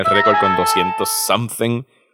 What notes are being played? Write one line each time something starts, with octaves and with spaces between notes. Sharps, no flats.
E5
A#5
E5
G#5
A4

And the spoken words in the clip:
el récord con 200 something.